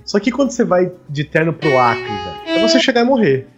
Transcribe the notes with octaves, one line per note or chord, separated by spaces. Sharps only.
F#4
G#4
E4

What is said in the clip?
Só que quando você vai de terno pro Acre, velho, é você chegar e morrer.